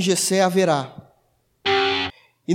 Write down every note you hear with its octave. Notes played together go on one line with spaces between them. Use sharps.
F#2 G4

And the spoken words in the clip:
Jessé haverá, e